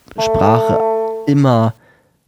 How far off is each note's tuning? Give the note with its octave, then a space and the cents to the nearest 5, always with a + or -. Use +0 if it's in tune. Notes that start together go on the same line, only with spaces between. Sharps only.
A3 +20